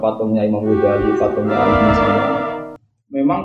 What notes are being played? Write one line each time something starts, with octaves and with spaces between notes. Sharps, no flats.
F#4 G4
D#3 B3 A#4 D5 E5 F5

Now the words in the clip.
patungnya Imam Ghazali, patungnya Ibnu Sina. Memang